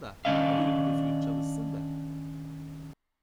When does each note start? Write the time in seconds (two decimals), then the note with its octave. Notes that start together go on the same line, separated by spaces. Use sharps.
0.25 D#3 G#3 C#4 D4 D#5 F5